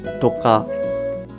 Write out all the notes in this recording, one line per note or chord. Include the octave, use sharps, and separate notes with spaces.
B4 E5
C#5